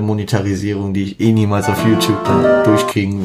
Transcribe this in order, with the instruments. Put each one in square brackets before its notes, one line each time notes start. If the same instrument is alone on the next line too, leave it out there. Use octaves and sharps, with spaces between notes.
[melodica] D4 F#5
[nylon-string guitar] F3 E4 [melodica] A3
[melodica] A3 [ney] F4
[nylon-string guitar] D2 B2 E3 [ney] G4 [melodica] A#5 D#6 E6
[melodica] A#4 D5 [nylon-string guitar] D#5
[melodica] F4